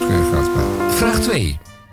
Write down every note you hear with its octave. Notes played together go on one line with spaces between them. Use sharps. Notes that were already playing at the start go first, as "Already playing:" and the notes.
Already playing: B3 F4
F4
F4
G2
F4
A3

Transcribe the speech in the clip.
krijg je gratis bij. Vraag 2.